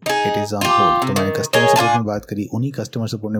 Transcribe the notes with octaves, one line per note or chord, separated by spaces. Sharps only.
D#4 G#4
F4 G4
C3
D#3
G#4 A#4 C#5 D#5
D4 F4 G#5 A5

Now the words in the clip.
it is on hold तो मैंने कस्टमर सपोर्ट में बात करी। उन्हीं कस्टमर सपोर्ट ने